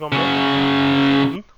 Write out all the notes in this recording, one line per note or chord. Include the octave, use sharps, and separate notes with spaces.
C#3 F#4